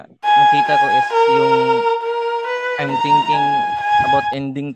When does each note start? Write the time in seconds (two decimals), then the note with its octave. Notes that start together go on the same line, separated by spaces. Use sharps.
0.25 G#5
0.69 G#5
1.13 A#4
2.02 A#4
2.47 B4
2.92 A#5
3.35 G#5
3.81 G#5